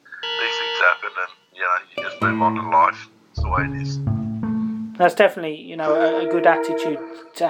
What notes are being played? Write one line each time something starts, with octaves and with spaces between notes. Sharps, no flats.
A#4 A5 B5 F6 F#6 G#6
D5
A2
D1
C#3
A2
A3
E4 A#4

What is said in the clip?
these things happen, and you know, you just move on in life. It's the way it is. That's definitely you know a, a good attitude to